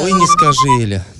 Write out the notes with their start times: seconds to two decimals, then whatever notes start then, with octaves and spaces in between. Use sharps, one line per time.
0.11 D6
0.20 C6
0.29 D6
0.37 D#6
0.46 D6
0.58 C6
0.68 B5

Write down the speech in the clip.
Ой, не скажи, Эля.